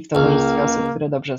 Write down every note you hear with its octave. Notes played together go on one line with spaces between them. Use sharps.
C#2 A#3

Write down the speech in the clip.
w towarzystwie osób, które dobrze